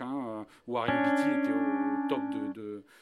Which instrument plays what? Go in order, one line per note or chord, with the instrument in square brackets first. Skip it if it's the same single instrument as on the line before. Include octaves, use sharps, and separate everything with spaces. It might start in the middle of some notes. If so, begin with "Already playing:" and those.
[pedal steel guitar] C#4 D4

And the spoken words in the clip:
Hein. Warren Beatty était au top de, de,